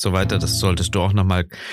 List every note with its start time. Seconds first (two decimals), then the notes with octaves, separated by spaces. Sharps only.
0.22 E2 A2 E3 C4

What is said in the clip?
so weiter. Das solltest du auch nochmal